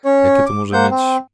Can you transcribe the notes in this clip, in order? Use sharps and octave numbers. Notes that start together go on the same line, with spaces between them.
C#4 C#5
D6
A#3 C5 F#5 G6
C4